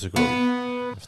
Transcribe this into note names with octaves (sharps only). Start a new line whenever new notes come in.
B3